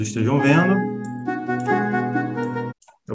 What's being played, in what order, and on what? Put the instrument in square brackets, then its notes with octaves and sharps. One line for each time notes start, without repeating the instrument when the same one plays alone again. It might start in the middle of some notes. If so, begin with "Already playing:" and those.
Already playing: [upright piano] B2 G#3
B2
[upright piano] D#4 [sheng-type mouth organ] G#4
[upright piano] B2
G#3
B2
[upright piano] D#4 [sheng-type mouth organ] F#4
[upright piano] B2 [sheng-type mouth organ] F#4
[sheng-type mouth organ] G#4
[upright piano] G#3 [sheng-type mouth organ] F#4
[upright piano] B2 [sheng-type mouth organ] F#4
[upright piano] D#4 [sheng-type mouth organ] F#4
[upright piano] B2 [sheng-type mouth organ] A#4
[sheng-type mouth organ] A#4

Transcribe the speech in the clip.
estejam vendo. Vou